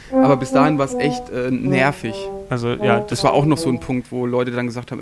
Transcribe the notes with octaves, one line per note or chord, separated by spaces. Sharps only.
C4
C4
B3
F#3
G3
G#3
G3
E3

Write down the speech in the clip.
Aber bis dahin war es echt äh, nervig. Also ja, das, das, war auch noch so ein Punkt, wo Leute dann gesagt haben,